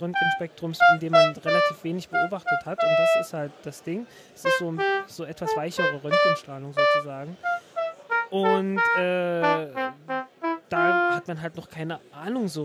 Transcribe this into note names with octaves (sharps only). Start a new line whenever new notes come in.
G5
F5
E5
D5
F5
F5
E5
C5
G4
A4
C5
D5
D5
F5
E5
A#4
A4
A#4
D4
C4
C4
E4
F4